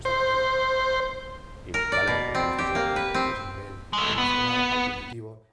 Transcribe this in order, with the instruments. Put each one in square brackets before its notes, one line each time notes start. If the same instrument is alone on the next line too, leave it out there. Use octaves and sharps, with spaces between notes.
[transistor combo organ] C5
[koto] A#4
D5
B2
C4
G4
A#3
B4
C4
[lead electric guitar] G#3 A3
B3